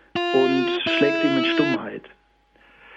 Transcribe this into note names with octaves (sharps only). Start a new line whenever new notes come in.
F4
E4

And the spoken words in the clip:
und schlägt ihn mit Stummheit.